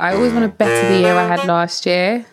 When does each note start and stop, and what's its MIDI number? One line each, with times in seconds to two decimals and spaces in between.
0.10 0.44 40
0.63 0.97 46
1.03 1.26 57
1.37 1.45 61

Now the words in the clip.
I always want to better the year I had last year.